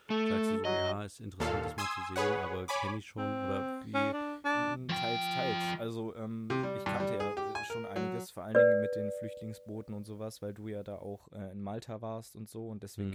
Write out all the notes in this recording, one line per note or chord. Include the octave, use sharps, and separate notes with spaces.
A3 A4
F#3 D#5
D#2 A#2 A4 F5
G#5 C6 D#6 E6 G#6
G#4 B4 C#5 F#5
C#5 G#5 B5 D6
C4
C#4
D4
D4
F3 G5
C3
G3
G2
G3
G#4
G4
G#5
A#4
F#3
B4 D5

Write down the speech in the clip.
sagst du so, ja, ist interessant, das mal zu sehen, aber kenne ich schon oder wie? Mm, teils, teils. Also ähm, ich kannte ja äh, schon einiges, vor allen Dingen mit den Flüchtlingsbooten und sowas, weil du ja da auch äh, in Malta warst und so und deswegen mhm.